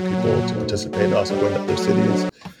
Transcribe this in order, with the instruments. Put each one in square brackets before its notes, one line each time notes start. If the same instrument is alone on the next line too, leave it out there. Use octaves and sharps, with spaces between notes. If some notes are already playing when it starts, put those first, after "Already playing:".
Already playing: [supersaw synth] F#3
[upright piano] A#2
A3 D#4 F#4 C5
[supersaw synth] F#3 [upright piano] A3
[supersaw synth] G3 [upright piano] D4 A4 C5 D#5
[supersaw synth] F#3 [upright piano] A3
[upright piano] D4 A4 C5 D#5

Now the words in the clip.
people to participate, and also going to other cities,